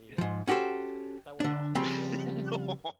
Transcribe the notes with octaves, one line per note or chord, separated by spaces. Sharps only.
G#2 F3
C#4 F#4 G4 A4 C5
D3 D4
C#3 F3 G3 C4